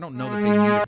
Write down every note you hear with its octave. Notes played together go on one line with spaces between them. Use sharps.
G#3